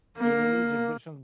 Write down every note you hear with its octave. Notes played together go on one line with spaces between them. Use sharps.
A#3